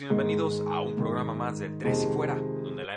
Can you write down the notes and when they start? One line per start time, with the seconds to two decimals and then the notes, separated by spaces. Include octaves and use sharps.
0.10 G#2 D#3 G#3
0.97 G#2 D#3
1.84 F2 C3 D#3 G#3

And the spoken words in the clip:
y bienvenidos a un programa más de Tres y Fuera, donde la